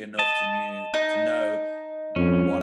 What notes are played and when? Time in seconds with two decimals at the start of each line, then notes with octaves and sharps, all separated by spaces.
0.19 D#5 A5
0.94 D#4
2.16 F2 C#4